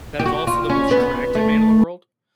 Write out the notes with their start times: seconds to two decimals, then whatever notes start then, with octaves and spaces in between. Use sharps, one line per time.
0.19 G4
0.26 F#4
0.47 F4
0.69 C#4
0.91 B3
1.35 A3